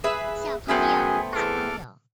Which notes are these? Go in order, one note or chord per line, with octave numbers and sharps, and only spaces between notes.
G#4 B4 E5
F#2 A3 B3 C4 G#4
E2 A4 D6 F6